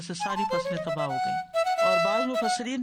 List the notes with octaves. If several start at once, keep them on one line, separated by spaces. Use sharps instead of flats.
G#5
C6
A5
C5
C#5
D#5
E5
E5
F#5
E5
F#5
E5
E5
F#5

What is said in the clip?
سے ساری فصلیں تباہ ہو گئی اور بعض مفسرین